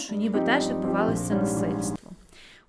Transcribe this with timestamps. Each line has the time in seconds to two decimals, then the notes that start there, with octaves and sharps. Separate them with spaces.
0.09 G2
0.34 F3 C4 D#4 G4
0.59 G2
0.83 F3 C4 D#4 G4
1.08 A#1
1.31 G#2 G3 C#4
1.56 A#1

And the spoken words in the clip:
що ніби теж відбувалося насильство.